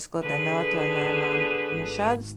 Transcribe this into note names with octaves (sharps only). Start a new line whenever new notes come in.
D3 G#4 B4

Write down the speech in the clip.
skolotājiem nav atvaļinājumā. Un, nu, šādas